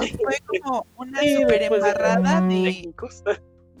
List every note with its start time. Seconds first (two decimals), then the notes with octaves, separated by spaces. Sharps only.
1.18 D5
2.01 F#3
2.33 F#4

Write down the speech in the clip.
Fue como una super embarrada de, de